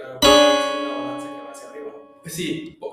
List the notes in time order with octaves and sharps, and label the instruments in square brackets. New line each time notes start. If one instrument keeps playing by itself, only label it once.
[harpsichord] C#4 B5 [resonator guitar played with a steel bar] D4 G#4